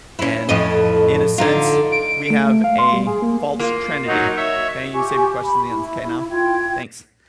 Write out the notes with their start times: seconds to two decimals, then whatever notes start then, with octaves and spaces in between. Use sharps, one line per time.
0.19 C#4 E4
0.49 F2 A2 D#5
1.38 D3 D#4 F4
1.92 D7
2.30 A3
2.64 F5
2.78 C6
2.93 G3
3.07 G#4
3.22 A#3
3.59 A#3 F4
4.07 F#3 D#4
4.37 C#5 E5
4.93 F4 G4 G#5 C#6
5.44 B5
5.69 E4
6.31 F4 G5 G#6